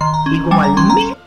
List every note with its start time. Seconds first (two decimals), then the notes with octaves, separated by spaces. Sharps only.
0.01 D#3 C6
0.14 A#5
0.26 C#4
0.51 G3 G#5
0.64 A#5
0.77 C#4 C6
0.90 A#5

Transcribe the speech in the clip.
y como al mes